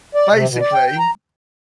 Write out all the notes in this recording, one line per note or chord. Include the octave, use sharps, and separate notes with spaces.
D5
C3
B2
D5
G5
G5
A#5